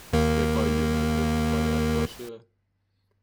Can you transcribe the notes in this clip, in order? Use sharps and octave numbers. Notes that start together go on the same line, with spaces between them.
D#2 A#3